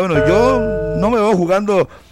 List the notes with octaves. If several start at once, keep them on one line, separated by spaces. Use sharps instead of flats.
G1 A4 D#5 F#6